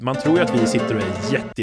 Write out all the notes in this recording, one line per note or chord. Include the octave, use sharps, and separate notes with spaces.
C4 D4
C4 D4
A#3 C4
A3 B3
G#3 A#3
G3 A3
F#3 G#3
A3
F#3 G#3